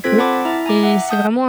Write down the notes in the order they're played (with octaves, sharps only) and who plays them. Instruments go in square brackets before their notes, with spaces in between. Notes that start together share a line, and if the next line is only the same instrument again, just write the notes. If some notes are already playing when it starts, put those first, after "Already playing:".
[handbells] C4 F4 A4 C5 G#6 B6
D5 F#5 A5 B5 D6
E4 E5 A#5
G#5 A#5 D6
E5 F#5
F#5 A5 D#6 G6